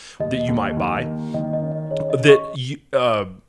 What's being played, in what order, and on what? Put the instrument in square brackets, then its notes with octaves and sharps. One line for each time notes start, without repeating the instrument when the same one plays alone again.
[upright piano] D#2 [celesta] D#5
[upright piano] D#2
D#3
A#3
[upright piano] D#3 [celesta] D#5
[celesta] D#5
[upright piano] C#4
[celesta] D#5
[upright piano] G#4 [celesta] C#5
[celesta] D#5
[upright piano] C#4
[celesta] C#6